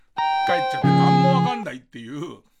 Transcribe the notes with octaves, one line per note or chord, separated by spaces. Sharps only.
G5 A#5
C5
C#3 F3 C#4 G#4